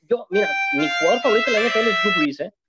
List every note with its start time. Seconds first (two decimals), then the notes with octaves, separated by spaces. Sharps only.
0.34 G5
0.79 F5
1.24 E5
1.46 C5
1.57 D5
1.68 E5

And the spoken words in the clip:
Yo, mira, mi jugador favorito de la NFL es Drew Brees, ¿eh?